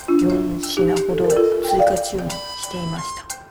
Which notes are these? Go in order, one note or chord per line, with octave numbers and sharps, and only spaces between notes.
D4 F4
D#4 G4
A4
A#4
F4 A4
G5
D5 F5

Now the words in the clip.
4品ほど 追加注文していました。